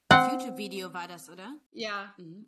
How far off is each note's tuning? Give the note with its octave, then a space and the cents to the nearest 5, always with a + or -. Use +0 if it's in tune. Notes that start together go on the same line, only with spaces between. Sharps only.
C4 -15 F#5 +5